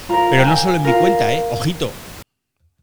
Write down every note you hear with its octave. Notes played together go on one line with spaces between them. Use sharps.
F4 A#4 A#5
G5
G#5
F4 A#4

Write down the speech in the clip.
Pero no solo en mi cuenta, ¿eh? Ojito.